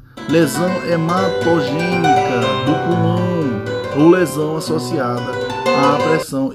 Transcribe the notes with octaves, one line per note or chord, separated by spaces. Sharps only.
D2 E4
E4
A3 E4
F#4
B2 C5
F#3
C5
G2 B4
E3 B4
G3
G5
C3 G5
F#5
G3 E5
C3 C5
E3 F#4
A2
G3 G4
A2
F#2 B4
C5
G3
C5
G2
F#3
B2
F#3
C3 B4
B4
C3
A5
B3 C5
B4
G3
C5